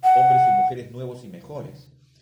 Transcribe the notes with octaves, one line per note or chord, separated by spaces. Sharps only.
F#5